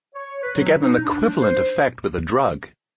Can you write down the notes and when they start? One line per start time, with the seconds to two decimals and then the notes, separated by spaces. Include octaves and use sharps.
0.15 C#5
0.43 B4
0.56 F#3
0.81 D#4
1.05 D4
1.40 C5